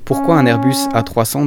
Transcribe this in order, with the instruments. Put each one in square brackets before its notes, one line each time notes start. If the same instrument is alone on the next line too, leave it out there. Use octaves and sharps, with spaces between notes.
[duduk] C#4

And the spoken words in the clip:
Pourquoi un Airbus A300